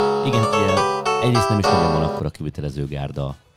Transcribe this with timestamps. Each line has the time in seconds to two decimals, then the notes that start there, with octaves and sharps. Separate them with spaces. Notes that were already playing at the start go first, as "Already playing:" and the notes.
Already playing: C#2 C#3 F#3
0.33 C#5
0.43 D5
0.53 A4 C#5
0.68 C#5
0.77 G4 B4
1.06 F#4 A4
1.35 E4 G4
1.64 C#2 B2 G3 D4 F#4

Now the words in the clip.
Igen, hát ugye egyrészt nem is nagyon van akkor a kivitelező gárda,